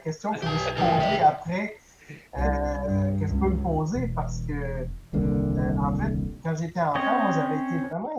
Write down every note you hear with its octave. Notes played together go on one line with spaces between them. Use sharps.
B1 G4 G#5 A5
A1 D#4 A#4 G5 G#5
C#3 E5
C2
G2
C#2
E1
D#1 C2 D3 A#3
C4 C#4 C#5 D#5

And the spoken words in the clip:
question que je me suis posée après, euh, que je peux me poser parce que, en fait, quand j'étais enfant, moi, j'avais été vraiment